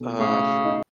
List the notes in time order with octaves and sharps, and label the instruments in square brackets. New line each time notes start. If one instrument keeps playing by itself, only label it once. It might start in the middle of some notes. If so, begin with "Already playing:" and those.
Already playing: [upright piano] B1
[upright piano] A2 [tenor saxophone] C#3
[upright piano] D#4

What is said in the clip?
Э,